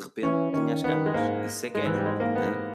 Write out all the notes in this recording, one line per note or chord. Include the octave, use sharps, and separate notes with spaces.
E3 C#4
D#3 C#4
D#3 B3
G#3
G#2 A#3
G#2 G#3
E3
G3
G#3
A#3
B3